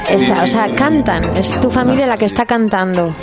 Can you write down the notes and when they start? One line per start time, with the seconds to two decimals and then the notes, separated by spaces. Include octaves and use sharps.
0.07 G3 C4 G4 C5
0.66 A#2 A3 D#4
1.23 A3 D#4 F#4 C5
1.81 D3 F#3 A3 D4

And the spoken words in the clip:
Esta, sí, o sea, sí, cantan. Es tu familia la que está cantando.